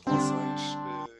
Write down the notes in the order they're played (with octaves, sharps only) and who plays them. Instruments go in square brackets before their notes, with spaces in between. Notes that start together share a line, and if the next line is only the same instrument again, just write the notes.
[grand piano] D3 G3 C4 [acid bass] D4